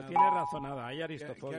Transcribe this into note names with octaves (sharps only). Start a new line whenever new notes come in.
G#5 B5